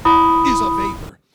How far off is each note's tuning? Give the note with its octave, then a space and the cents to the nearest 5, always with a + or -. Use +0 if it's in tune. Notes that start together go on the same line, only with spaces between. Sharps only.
E4 +0 B5 +0 D#6 +0